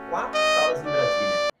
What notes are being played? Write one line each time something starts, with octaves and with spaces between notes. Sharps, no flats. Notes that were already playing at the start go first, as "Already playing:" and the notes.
Already playing: A3 C#4 F#4
D#5
D5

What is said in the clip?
quatro salas em Brasília.